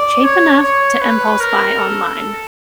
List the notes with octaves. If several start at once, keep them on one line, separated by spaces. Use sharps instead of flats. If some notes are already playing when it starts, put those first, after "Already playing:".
Already playing: D5
C#5
C#5
B4
A#4
A4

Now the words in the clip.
cheap enough to impulse buy online.